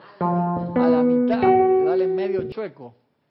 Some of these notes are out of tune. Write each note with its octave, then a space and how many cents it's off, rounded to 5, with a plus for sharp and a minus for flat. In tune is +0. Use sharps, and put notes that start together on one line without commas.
F3 +0
B3 -5
F#4 +25